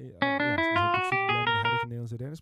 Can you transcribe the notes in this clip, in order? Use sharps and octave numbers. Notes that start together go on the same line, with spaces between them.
C#4
D4
E4
F4
F#4
G4
G#4
A#4
A#4